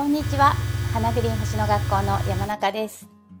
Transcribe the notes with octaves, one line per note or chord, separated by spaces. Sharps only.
D2 G2 A#2